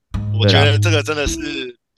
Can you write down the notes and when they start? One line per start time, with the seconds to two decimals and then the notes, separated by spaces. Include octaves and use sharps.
0.14 G#2
1.26 E4